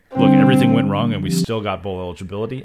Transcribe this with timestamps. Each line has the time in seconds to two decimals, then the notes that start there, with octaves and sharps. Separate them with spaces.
0.15 D3 G3 C4 D4
1.26 F3 C4 G4